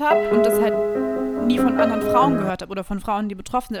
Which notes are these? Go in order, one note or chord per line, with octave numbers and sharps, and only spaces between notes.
G#3 E5
G#3
G#3
G#3
C4
C4
G2
C4
C4 D#5
G#3
E3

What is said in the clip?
habe und das halt nie von anderen Frauen gehört habe oder von Frauen, die betroffen sind.